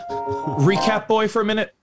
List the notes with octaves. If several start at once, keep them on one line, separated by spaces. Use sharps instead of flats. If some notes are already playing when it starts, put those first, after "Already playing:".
Already playing: F5
C#3 A#4
C#3
D#3
A#3
D#3 C5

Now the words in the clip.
recap boy for a minute?